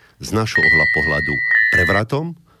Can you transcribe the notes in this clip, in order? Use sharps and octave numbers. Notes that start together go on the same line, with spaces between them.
A#6
B6
A#6
A6
A6